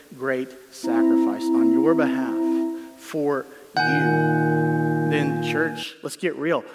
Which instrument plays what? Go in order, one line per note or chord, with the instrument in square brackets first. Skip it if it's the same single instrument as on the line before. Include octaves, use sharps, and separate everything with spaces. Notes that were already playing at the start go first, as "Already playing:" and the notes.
[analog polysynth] C4 E4 A#5
[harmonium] A#2 [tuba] D#3 [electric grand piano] F#5 [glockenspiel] G#5 G6